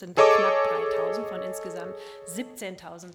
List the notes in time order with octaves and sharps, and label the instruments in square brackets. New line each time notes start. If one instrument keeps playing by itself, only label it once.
[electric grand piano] G#4 A4 C#5 D#5 A5 D6